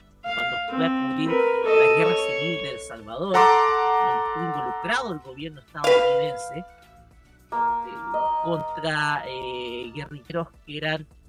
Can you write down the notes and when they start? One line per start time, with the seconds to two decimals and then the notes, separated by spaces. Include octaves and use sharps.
0.24 F5
0.69 C4
1.26 A#4 B4
1.63 A4 D#5
2.03 C#5
3.34 A4 F#5 A#5 C6 D6
5.84 B4 F5
7.52 A#3
8.14 D#5